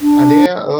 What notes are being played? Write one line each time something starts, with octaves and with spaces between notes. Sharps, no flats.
D4